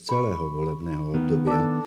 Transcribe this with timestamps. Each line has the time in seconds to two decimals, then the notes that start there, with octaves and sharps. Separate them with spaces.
0.09 B5 C#6
1.14 D#3 B3
1.47 D4 A4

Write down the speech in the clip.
celého volebného obdobia